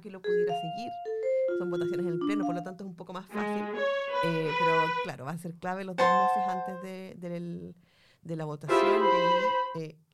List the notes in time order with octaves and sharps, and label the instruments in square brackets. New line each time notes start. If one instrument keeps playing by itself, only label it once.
[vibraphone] G#4
F5
A4
C5
F4
F4
D4
F5
[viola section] G#3
C#5
B4
B4
[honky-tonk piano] C5 [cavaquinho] F#5 A5 C6
[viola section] E4 F4 G4 G#4 C5 E5
C5 B5